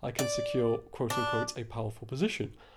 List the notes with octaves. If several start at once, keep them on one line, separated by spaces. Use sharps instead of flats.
D5
D4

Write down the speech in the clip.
I can secure quote unquote a powerful position.